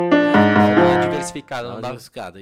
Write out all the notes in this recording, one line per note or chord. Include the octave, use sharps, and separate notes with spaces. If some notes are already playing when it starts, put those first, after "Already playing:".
Already playing: F3
D4
G#2
G#2
F3